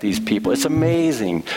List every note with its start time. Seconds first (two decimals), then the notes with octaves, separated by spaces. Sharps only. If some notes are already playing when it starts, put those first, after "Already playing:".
0.14 A3
0.45 C#4
0.76 B2